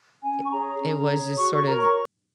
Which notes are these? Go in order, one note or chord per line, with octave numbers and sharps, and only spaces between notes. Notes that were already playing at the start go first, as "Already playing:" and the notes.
C#4 G#5
C#6
G#4 C#5 A#5
C#4
G#4 C#5
F#4 C#6
C#6
A#4 C#5 A#5
C#6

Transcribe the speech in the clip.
it, was just sort of